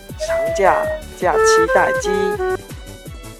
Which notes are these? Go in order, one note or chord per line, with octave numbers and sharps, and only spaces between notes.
D#5
E5
D#5
A4
C5
G#4
F#4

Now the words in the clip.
长假假期待机。